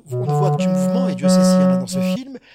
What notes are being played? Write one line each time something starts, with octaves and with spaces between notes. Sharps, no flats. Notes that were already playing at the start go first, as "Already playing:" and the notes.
B2
D3
F#3
F#3
F#3